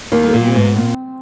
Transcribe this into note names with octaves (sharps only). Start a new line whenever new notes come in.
D#2 D#3
A#2
G#2
A#2